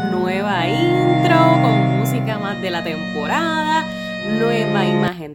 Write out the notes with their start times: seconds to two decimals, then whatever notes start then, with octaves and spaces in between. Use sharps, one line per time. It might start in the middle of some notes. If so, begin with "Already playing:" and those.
Already playing: A#2 F3 G#3 F#5
0.52 C3 D#3 G3 F5
2.37 A#2 F#3 D#5
4.22 D3 F3 G#3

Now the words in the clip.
nueva intro con música más de la temporada, nueva imagen